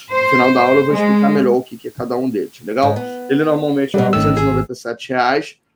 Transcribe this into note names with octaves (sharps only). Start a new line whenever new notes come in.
C5
G#3
G#2
B3
B2 F#3 G3
G#1 D#3 A3 C#4 E6
G#4